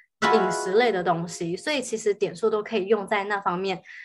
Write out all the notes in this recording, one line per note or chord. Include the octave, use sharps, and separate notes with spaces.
F4 F#4 G#4 B4 D#5 E5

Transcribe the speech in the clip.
饮食类的东西，所以其实点数都可以用在那方面。